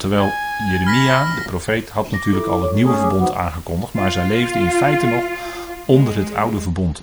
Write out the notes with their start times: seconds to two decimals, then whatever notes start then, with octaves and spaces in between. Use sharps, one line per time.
0.20 G#5
0.87 B5 F6 A#6 B6
2.14 D6 A#6
2.33 E4 F4 A4
2.62 C#5
2.85 A3 C#4 G#4
3.04 D6
3.19 G#2 B3 F#4
3.97 F4
5.89 G#3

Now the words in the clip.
Terwijl Jeremia, de profeet, had natuurlijk al het nieuwe verbond aangekondigd. Maar zij leefden in feite nog onder het oude verbond.